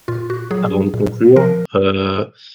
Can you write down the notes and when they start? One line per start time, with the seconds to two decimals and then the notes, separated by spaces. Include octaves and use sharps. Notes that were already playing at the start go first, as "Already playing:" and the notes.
0.08 A#2 F4
0.30 F#4
0.51 F#3 G#4
0.94 A#2
1.36 F3 A#4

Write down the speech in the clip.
avant de conclure,